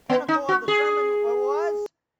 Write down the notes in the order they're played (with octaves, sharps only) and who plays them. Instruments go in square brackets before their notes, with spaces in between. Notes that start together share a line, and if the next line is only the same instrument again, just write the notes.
[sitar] B3
D#4
F#4
G#4